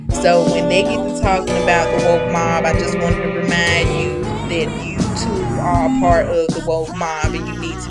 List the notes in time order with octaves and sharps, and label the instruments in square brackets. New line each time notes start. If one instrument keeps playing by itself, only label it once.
[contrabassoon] E2 [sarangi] D4
[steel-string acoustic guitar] B2 D5
[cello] E3 B4
F3 G3
[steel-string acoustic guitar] G2 D3
[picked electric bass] G#1 A2
B1 F#2 A#2
D2 A#2
C4
G#1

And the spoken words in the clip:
So when they get to talking about the woke mob i just wanted to remind you that you too are a part of the woke mob and you need to